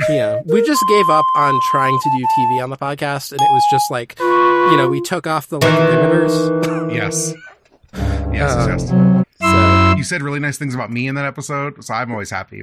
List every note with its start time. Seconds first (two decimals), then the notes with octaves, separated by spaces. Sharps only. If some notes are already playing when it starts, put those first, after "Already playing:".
0.01 D#5
0.49 A#4
0.74 C6
2.03 A5
2.23 A5
3.39 G#5
4.21 F4 B4 C#6
5.61 D#3 E3
7.95 C#2 G2
8.49 F1
8.89 C3 F#3
9.42 F#2 E4 C6 E6